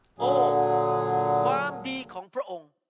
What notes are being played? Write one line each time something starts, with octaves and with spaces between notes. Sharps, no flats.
A#2 D3 F#3 G#4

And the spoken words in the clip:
โอ้ความดีของพระองค์